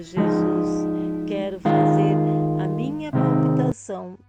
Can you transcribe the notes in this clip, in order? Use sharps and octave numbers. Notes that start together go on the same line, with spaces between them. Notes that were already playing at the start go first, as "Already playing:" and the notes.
F3 G#3 D#4
D#3 G#3 F4
C3 D#3 G#3 C4